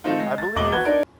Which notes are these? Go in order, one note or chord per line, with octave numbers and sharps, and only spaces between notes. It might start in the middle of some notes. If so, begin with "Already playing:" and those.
D#3 A3 C4 D#4 F4
G#3
A6
E1 A#3 D#5 D6 F#7 G7
F#4 B4 G#6 G7
D4 D#4 A#4 D5